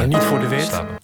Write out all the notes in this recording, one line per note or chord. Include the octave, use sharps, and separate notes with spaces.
A2 E3 G#3 D#5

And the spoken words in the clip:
Nou, niet voor de wet, slapen.